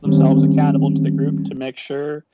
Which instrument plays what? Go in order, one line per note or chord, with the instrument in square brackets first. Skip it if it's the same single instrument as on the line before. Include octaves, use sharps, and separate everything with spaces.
[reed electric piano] D#3 G3 C4 C#4